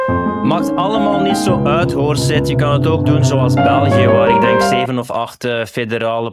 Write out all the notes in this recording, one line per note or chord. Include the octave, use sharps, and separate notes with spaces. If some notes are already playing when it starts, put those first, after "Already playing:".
Already playing: C5
F2
G#3
D#3
C#4
D#3
C#4 F5
D#3 F5
G#3 G5
C#2
F3
C#2
C3
C#2
C#2
C3
G1
G1
C3
C3
G1
C#4 F5
G#1
G3 C#5
G3 C#5
G3 A#4
G3 C5
F5